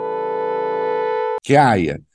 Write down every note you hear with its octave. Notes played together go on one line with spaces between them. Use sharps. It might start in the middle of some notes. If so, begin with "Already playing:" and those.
Already playing: C#3 E3 G3 A4 B4